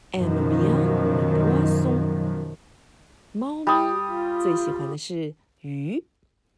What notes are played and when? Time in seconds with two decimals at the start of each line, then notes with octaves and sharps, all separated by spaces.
0.15 F#2 B2 D#3 F3
3.67 G3 D#6
4.10 F4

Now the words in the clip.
Ambien le poisson。猫咪最喜欢的是鱼。